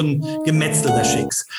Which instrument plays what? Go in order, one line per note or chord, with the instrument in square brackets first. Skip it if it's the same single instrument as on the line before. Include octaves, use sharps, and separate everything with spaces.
[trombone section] D#4
C#3 F3 A3
[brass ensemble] C#2 A#2 [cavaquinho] F#5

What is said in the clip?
ein Gemetzel da schickst.